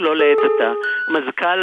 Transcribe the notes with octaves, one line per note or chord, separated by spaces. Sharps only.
A4
G#4
F#6